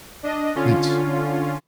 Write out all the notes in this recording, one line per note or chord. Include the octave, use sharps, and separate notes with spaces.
D4 D#5
D3 C#4 F4